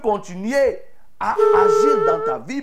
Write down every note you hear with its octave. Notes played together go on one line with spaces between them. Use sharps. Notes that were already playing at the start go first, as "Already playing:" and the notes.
G#4 A4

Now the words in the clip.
continuer à agir dans ta vie